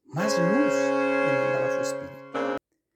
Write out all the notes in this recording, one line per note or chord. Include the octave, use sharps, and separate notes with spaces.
C#3 C#4 C5
C#3 A#3 C4 D4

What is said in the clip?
Más luz, demandaba su espíritu.